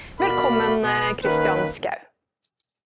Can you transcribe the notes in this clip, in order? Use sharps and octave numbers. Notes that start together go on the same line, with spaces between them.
B2 F#4 A#4 D5 F5 B5
B2 B3
D#3 A#3 C#4 B4